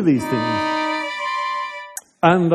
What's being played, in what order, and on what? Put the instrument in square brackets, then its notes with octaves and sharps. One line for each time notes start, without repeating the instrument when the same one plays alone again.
[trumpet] D#4 [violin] D5 B5
[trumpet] C6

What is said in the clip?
these things. And